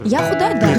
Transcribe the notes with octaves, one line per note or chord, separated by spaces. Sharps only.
E3